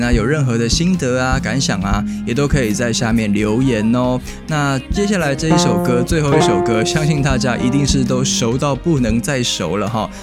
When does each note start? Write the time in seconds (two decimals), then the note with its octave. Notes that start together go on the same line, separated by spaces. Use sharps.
0.12 C#3
0.72 D#3
1.32 F3
1.91 G#3
2.52 G3
3.12 G3
4.90 F3
5.20 D#3
5.50 F3
6.10 D#3
6.25 C#3
6.32 D#3
6.40 F3
7.30 G#3
7.59 G3
7.89 G3
9.09 G3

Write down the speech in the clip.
那有任何的心得啊、感想啊，也都可以在下面留言哦。那接下来这一首歌，最后一首歌，相信大家一定是都熟到不能再熟了哈。